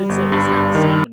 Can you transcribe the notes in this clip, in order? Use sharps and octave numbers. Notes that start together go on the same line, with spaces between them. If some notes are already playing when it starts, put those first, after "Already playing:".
Already playing: G3
G1
G2
G2
D#3